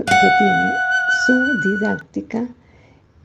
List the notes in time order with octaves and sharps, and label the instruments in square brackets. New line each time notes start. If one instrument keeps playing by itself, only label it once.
[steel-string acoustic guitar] F5 F#5 [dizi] F#6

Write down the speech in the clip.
que tiene su didáctica